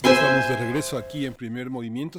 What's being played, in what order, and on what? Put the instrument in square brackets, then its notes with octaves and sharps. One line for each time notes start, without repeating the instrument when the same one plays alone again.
[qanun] C5 E5 G#5 C6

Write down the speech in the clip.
Ya estamos de regreso aquí en Primer Movimiento.